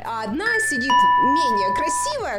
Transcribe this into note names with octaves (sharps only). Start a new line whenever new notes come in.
A6
B5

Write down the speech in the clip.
одна сидит менее красивая,